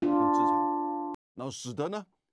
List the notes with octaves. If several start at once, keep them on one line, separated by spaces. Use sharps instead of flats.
D4 F4